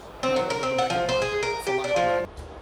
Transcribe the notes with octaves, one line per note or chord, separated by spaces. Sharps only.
C4
F#3
A#4
C4
F#5
F3
C5
G#4
A#4
G4
D4
F3